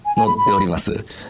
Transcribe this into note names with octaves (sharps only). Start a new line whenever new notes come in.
G#5
G#5
B5
B5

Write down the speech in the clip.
載っております。